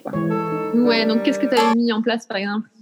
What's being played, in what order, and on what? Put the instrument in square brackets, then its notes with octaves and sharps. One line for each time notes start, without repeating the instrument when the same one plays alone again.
[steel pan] E3 G#3 C#5
[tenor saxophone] A4
[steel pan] D#4
[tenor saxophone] G3 [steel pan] D4 A#4 C#5
[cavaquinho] A4 C#5 D5